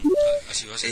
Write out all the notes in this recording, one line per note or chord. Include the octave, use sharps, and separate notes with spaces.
D4
F#4
D5